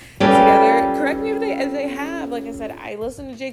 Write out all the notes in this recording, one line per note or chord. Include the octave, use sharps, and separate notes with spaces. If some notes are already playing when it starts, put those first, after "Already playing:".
G3 C#4 F4 A4 B4 D5